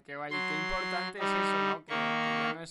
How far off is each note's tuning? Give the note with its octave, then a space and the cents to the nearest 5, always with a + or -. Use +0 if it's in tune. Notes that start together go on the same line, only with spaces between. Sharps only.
F#3 +0 C6 +0
G3 +0 D#4 +0
D#3 +0 A#3 +0 C#6 +0